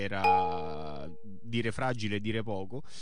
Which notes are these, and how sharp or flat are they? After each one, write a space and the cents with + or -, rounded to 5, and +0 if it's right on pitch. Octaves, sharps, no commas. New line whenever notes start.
A#4 -35 G#5 +0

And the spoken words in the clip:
era dire fragile e dire poco,